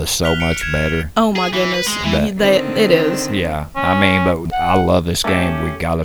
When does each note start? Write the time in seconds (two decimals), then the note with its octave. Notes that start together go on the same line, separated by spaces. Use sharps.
0.23 F6 F#6 B6 F7 G7
0.40 C#7 D7 F7
0.62 G#6 E7
1.36 G#4
1.53 E3
1.74 B4
1.87 G#3
2.04 E3
2.38 D3 D#3 C4
3.76 C#4
4.52 F#5
5.24 A3 C#4 G4 A4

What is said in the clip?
is so much better. Oh my goodness, you, they, it is. Yeah, I mean, but I love this game. We got to